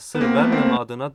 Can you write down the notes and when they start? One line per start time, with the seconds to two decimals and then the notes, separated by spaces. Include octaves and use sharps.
0.15 B3
0.21 A#3 C4
0.37 A3 B3
0.52 A#3 C4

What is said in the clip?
sır vermeme adına